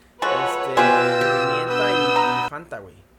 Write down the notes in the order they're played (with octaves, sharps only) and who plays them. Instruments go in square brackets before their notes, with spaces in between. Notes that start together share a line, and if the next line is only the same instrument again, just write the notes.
[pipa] F3 G#3 F#4 [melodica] A4 [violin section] B4 C#5 F#5
[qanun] B2 B4 [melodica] F4 G5 [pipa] C5 D5 G#5 [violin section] E6
[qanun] G4
[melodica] B3 B4 [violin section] D4 E6 G6
[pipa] A#5